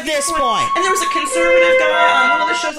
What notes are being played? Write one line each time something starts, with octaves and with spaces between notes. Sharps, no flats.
C#6
C5
F5 B5